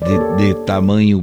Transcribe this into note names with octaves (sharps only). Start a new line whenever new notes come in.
A#3 G4 A4 C#5 D5